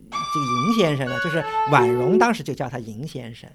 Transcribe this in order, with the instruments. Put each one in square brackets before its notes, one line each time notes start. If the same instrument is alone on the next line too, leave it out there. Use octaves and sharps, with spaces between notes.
[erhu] D6
[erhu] C#5 [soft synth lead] F#6
[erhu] A4 [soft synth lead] A5
[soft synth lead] F#4